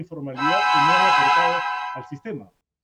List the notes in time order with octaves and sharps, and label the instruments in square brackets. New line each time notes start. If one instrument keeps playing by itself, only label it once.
[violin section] F#5 G#5 B5 C6 E6 G6